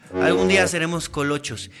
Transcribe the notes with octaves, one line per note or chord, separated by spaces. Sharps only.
F#2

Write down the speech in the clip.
algún día seremos colochos.